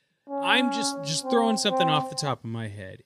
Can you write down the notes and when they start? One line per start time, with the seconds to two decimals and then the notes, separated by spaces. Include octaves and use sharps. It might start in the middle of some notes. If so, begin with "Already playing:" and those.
0.29 C#4
1.24 C4
1.70 C4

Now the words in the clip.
I'm just just throwing something off the top of my head.